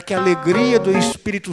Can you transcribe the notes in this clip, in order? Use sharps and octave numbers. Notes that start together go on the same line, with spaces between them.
C4
D2 F#3 A#4
A#3 G#4 F5 A5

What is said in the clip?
que a alegria do Espírito